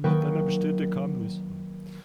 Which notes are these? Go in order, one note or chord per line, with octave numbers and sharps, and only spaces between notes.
D#3 F#3 A#3 B4 G5 C#6